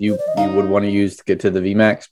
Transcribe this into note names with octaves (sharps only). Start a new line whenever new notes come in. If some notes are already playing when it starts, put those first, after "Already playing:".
C5
D5
D#5
D#4 F5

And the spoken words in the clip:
You you would want to use to get to the VMAX.